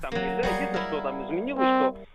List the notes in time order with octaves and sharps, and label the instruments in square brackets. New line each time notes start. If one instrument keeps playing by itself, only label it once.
[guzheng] F#3 A#3
F#3 G3 G#4
E4 A#4
[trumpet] C4